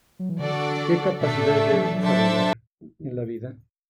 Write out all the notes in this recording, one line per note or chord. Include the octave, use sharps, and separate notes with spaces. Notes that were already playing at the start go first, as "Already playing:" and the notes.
F#3
E3
D3 D4 F#4 A4 D5
B2 A3 D4 A4 E5 A5
A2
A2
F#3
E3
F#3
D4 A4 C5 E5 A5
F#3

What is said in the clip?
¿Qué capacidades debes desarrollar en la vida?